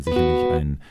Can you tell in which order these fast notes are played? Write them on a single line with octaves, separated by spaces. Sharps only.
B4 B3 F#4